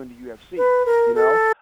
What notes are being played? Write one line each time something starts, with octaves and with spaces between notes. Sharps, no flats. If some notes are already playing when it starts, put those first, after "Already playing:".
B4
A#4
A4